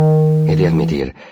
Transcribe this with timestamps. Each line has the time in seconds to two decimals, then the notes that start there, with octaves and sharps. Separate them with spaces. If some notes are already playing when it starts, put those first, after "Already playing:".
Already playing: D#3
0.67 E3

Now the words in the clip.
He de admitir